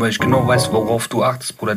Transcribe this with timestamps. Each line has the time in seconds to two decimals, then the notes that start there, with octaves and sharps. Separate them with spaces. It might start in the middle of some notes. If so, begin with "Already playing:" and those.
0.19 G#1 F#2 D#3 C6
0.32 A#5
0.44 F#5
0.56 C#5